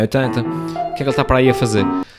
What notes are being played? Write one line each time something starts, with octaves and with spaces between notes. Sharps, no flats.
A2
E3
F5
A4
G4
F#2